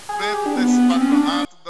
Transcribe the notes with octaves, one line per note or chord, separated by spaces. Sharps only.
G#4
G#4
G4
D4
B3
B3
B3
C4
C#4
D4